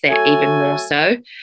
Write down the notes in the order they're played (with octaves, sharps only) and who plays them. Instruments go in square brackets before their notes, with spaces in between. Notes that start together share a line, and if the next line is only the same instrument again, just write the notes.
[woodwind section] F#3 A3 F#4 A4 G#5